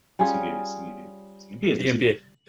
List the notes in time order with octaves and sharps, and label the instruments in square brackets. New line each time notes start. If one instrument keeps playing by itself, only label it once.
[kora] G3 C#4 F4 G#4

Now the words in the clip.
sigue, sigue, sigue en pie. Sigue en pie.